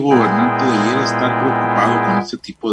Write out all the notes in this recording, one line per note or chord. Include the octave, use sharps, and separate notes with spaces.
A#2 G#3 B3 E4 G#4 G5